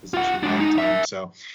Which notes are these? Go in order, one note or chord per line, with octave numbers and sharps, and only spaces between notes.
F4 F#5
G#3 D4
D#4
A#4 E5